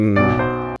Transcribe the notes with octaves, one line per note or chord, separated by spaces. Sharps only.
B1 B2 D5
C5